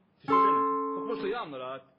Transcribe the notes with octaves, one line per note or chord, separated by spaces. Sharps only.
C#4 A4 C6